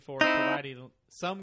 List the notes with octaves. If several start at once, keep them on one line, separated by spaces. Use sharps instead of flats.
C4 D#4 E4